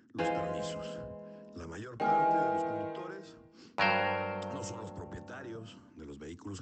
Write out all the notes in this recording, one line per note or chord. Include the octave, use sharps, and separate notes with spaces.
E3 G#3 C5 F5
D#3 E3 G#3 G5 G#5 F6
G2 F#3 A#4 C5